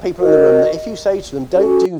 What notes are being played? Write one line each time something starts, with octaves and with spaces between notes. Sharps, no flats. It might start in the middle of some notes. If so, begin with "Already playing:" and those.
F#4 A#4 D#5
C#4 F#4 A4